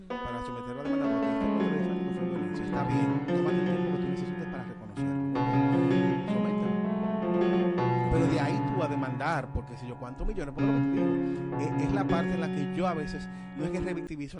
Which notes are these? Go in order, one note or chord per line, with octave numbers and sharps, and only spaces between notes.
B3
C#4
A3
A3
G#3
F#3
F3
F3
D3
D3
B2
C#3
D3
F3
F#3
F3
C#3
B2
C#3
F3
F#3
F#3
G#3
F#3
A3
A3
F3
F3
F#3
F#3
F3
B2
C#3
D3
C#3
C#3
C#3
F3
F3
C#3
B2
C#3
D3
F#3
F3
D3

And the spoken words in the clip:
para someter la demanda porque te diste cuenta de los 10 años que fue violencia. Está bien. Tómate el tiempo que tú necesites para reconocerlo. Muy bien. Somételo. Pero de ahí tú a demandar, porque si yo cuántos millones, porque lo que te digo, eh, es la parte en la que yo a veces, no es que revictimizo a